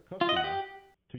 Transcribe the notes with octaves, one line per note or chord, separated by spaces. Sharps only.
F4
D#5
F#5
G4